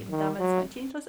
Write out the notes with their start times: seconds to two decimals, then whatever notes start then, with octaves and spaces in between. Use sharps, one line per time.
0.10 D#3
0.39 F#3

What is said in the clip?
eben damals mein Tinnitus.